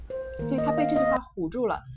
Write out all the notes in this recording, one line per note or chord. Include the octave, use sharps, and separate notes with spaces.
C5
D#3 A#3 A#4
D#5
F5
D#5